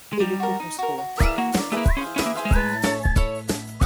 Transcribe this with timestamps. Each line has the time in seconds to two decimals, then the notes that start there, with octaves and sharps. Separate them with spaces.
0.13 G#3
0.20 G3 D#4
0.40 F#4 A#4
0.60 D#4
0.78 F#4 A#4
0.98 F#4
1.18 A#4 D5 F5
1.38 A#3 F#4
1.57 A#4 D5 F5
1.72 A3
1.77 A#3 E4
1.97 C#4 G#4 C5 F5
2.16 C#4 E4
2.26 A#3
2.35 G#4 C5 F5
2.45 G#3
2.55 B4